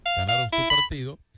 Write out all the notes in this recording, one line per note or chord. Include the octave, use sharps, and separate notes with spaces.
F5
F5
E4
B5